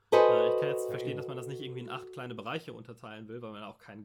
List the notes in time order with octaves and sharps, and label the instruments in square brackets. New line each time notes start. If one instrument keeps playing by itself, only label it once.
[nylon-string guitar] F#4 A4 B4 C5 D#5 G#5